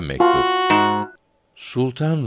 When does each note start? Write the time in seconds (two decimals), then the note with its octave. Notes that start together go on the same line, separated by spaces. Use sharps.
0.20 F4 F#4
0.70 G#2